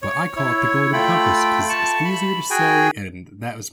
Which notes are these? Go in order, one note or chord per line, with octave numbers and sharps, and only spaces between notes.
C#5
E4 C#5
A3 F4 G5 B5
A5 C#6
B5
F#4 G#4 G5 G#5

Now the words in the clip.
But I call it the golden compass because it's easier to say, and that was